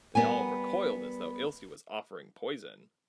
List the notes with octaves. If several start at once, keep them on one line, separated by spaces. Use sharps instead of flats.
G3 B3 A#4 G#5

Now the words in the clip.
They all recoiled as though Ilse was offering poison.